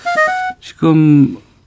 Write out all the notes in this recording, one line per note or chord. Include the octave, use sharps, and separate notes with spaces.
F5
D#5
F#5